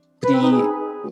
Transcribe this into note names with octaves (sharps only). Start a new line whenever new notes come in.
B4
C4
D#4
G#4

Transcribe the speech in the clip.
при